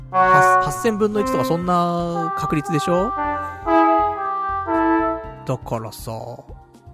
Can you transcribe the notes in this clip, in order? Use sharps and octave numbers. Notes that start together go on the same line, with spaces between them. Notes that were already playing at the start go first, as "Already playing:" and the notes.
F#3 F#4
C4
G4
G4
D4
E4 G#4
G4
E4 A4